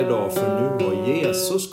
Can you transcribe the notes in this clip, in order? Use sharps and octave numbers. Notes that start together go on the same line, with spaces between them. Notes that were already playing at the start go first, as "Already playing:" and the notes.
Already playing: F#3
G3
F#3
F#3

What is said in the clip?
idag för nu har Jesus